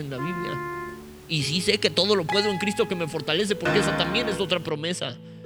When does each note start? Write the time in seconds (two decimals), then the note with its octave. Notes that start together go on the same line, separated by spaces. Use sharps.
0.18 F4
2.29 G#5 B6
3.65 C#2 D#3 F4 D#5 F#6 E7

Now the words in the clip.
en la Biblia. Y sí sé que todo lo puedo en Cristo que me fortalece, porque esa también es otra promesa.